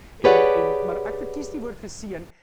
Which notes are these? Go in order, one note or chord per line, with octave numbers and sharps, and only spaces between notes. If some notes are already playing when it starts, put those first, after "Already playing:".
G4 G#4 B4 C#5 D5 F#5